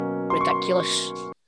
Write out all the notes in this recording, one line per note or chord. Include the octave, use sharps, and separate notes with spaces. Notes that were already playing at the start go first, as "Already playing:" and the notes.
Already playing: B2 F#3 A#3 C#4
C6
C#6
C6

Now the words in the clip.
ridiculous.